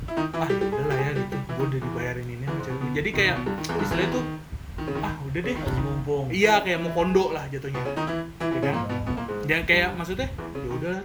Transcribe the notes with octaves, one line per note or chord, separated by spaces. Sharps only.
E4
D#3 D#4
E3 E4
G3 G4
G3 G4
G#3 G#4
G#4
G4
G#3 G#4
G3 G4
G3 G4
E3 E4
D#3 D#4
E2 E3
E2 E3
G#2 G#3
B2 B3
B2 B3
D#3 D#4
D#3 D#4
B2 B3
G2 G3
D#3
E2 E3
G#3
G2 G3
E2 E3
E2 E3
D#3
D#3
C#3
D#3
C#3
D#3
G2 G3
D#3 D#4
E3 E4
C#3 C#4
E3 E4
E3 E4
G#3 G#4
B2 B3
C#3 C#4
D#3 D#4
E3 E4
E3 E4
E3 E4
C#3 C#4
A#2 A#3
B2 B3
B2 B3
A#2 A#3
G#2 G#3
G2 G3
E2 E3
C#3
D#3